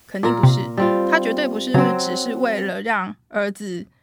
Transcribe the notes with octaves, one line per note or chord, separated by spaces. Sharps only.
A#2 A#4
C3
G3 C4 F4
C#3 F#3 C4 C#4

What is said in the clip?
肯定不是。他绝对不是就是只是为了让儿子